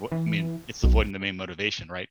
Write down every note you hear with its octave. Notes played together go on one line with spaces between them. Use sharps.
E3
B1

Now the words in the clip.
I mean, it's avoiding the main motivation, right?